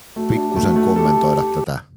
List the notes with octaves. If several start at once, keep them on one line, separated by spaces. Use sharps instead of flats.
A3 F#4
D4
G4
A3 F#4
A3
G4 A4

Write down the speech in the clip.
pikkusen kommentoida tätä,